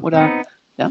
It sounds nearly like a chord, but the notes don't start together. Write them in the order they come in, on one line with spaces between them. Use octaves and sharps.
C4 D#4 B3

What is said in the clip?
Oder